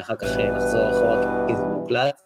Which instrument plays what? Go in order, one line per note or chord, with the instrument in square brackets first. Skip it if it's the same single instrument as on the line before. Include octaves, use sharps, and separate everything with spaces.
[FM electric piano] A1 [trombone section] G2 B2 E3 [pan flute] B4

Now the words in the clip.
אחר כך אה, לחזור אחורה, כי זה מוקלט,